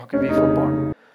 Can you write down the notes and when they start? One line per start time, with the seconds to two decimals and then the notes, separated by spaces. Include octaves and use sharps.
0.13 F1 C#4
0.29 D#4
0.37 C#3